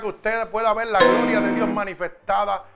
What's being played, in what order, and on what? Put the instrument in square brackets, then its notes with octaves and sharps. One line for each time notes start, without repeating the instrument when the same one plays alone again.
[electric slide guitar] E3 B3 D#4 [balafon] B4 C5 C6